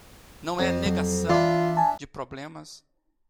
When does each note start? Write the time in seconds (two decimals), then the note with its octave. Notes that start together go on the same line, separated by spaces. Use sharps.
0.59 F2
0.86 F#3
1.29 E3 D4 E4 F4
1.77 G#5 A5